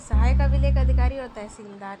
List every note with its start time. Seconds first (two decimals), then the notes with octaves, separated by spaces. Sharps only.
0.13 C2